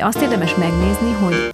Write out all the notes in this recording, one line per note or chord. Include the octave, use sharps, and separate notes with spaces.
F#2 D#3 A3 F4
D4 C5
B3 D#4 G#4
G3
A#2